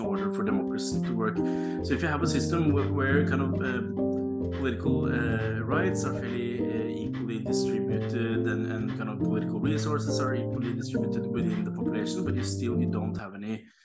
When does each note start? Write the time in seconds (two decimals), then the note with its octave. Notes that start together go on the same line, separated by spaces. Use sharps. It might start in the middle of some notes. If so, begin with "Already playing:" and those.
0.04 G3
0.48 C4 G4
0.92 F3
1.35 C4 D#4 G4
1.78 F2
2.22 D#3 A#3
2.66 G2
3.10 F3 A3
3.53 G3
3.97 C4 G4 D5
4.40 F2
4.84 C3 D#3 A#3
5.27 A2
5.71 G3 D4 G4 A#4
6.15 G3
6.58 A#3 D#4 A#4
7.02 C3
7.46 G3 C4 G4
7.89 A2
8.32 A3 C4 F4
8.76 C3
9.20 F3 A3 D#4
9.63 A2
10.06 A3 D4 G4 C5
10.50 C3
10.94 G3 A#3
11.37 F3
11.81 A#3 D#4
12.25 G2
12.68 F3 A3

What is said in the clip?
order for democracy to work. So if you have a system where kind of um, political uh, rights are fairly uh, equally distributed and, and kind of political resources are equally distributed within the population, but you still you don't have any